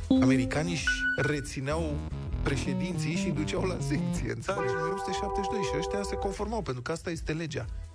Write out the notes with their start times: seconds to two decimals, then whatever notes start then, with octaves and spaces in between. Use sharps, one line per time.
0.11 C4
0.87 F#6
1.71 D#2
2.12 C#2
2.31 E1
2.66 F#3
2.94 D#3
3.15 G3
3.36 G2
3.57 A1
3.80 C#3
3.96 F3
4.16 G1
4.57 G4 B4